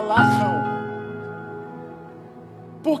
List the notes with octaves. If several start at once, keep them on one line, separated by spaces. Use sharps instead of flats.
A2 C3 G#5 F6 F#6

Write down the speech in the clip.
lá, cão. Por